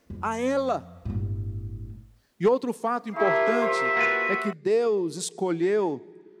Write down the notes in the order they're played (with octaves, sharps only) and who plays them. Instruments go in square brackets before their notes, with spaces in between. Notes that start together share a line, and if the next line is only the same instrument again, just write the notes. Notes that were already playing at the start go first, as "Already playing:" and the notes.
[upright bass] F2
G1 A2
[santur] A3 G4 [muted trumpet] E4 [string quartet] F4 A#4
[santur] C5 [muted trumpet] E5
[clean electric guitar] A#3 F4 B4 [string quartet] F#4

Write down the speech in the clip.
a ela. E outro fato importante é que Deus escolheu